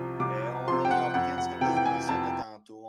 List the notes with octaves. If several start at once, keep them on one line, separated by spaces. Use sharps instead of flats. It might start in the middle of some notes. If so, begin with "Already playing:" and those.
Already playing: C2 C3 F3
C2 D6
C3 F3 C6
G5
F#5
F2 F#5
F#5
C3 E3 G5
G5
G#5
F2 A5